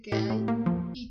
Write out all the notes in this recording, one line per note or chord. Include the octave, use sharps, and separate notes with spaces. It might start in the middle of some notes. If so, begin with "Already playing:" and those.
A2 G4
A2
A#3
F3